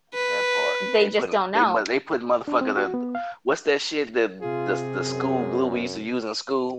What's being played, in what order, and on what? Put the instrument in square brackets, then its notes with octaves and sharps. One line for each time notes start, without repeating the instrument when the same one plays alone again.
[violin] B4
[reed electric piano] D4
C4
F#4
B3
F5
[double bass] C3 [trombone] F4 [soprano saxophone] G#4
[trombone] F#2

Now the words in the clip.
That part. They just don't they know. mu- They, put motherfucker the what's that shit the the the school glue we used to use in school?